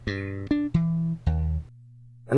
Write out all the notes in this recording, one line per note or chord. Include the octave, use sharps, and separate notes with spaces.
G2
D4
E3
D#2